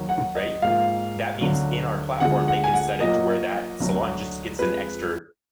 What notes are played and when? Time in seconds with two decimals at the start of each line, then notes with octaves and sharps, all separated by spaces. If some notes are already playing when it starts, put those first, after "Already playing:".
Already playing: D#2 D#3 F#3
0.09 F#5
0.35 D#5
0.62 G#2 F3 A#3 F5
1.41 D2 D3 F#3
2.20 D2 D3 F3 G#3 F#5
2.48 F#5
2.64 G#5
2.74 F#5
3.00 A#2 F#3 A#3 D#5
3.80 D2 D3 F#3
4.59 F2 F3 G#3 B4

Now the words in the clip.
right? That means in our platform they can set it to where that salon just gets an extra